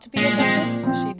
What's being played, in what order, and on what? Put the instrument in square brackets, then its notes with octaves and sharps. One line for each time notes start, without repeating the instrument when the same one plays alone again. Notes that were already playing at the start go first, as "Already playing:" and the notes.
[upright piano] A#2 [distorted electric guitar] G#3
[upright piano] F3 C4 [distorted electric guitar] G#3
[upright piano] A#2
F3 C4